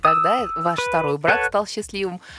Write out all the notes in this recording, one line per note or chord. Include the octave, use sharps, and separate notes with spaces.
D#6 E6
B4
A4 B4 C#5 F#5 A5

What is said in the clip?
так, да? Ваш второй брак стал счастливым,